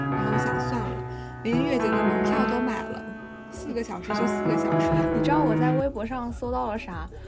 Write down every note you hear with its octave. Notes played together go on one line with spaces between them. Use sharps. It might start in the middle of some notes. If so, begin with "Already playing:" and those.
Already playing: C#3
B2
B2
B2
E3
A3
G#3
F#3
G#3
A3
G#3
F#3
E3
E3
E3
D#3
D#3
D#3